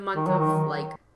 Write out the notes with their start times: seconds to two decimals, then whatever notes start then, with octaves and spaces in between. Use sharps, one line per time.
0.16 D#3
0.27 F#3
0.39 D#3